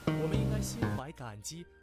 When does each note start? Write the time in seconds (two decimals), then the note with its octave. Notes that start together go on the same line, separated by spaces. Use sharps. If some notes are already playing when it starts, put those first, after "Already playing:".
0.07 D#3
0.33 C2
0.82 G#2